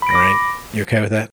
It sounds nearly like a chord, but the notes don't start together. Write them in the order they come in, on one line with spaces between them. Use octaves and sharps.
B5 D7 A#6 D6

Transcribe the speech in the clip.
All right, you okay with that?